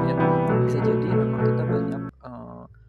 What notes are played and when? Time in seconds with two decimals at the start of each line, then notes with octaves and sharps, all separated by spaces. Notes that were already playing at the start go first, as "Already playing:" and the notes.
Already playing: C3 E3 G3 B3
0.17 C3 E3 G3 B3
0.48 B2 F#3 A3
0.78 B2 F#3 A3
1.08 B2 F#3 A3
1.38 B2 F#3 A3
1.67 F3 A3 C#4